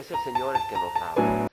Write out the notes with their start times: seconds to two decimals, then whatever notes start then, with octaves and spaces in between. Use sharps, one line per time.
0.14 A#5
0.35 A5
0.55 A5
0.75 A#5
0.95 A5
1.16 A2 F#3 B3 D4 G#5